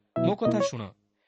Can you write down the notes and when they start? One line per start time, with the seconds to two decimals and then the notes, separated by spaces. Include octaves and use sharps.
0.16 B2 F#3 B3 E4 E5
0.45 B2 A#3 E4 D#5
0.60 C#5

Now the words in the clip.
ମୋ କଥା ଶୁଣ।